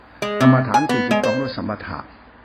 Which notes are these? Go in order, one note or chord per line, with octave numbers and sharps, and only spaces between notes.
G#3
C3
G#5
B3
G#3
C5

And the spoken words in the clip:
กรรมฐานสี่สิบกองด้วยสมถะ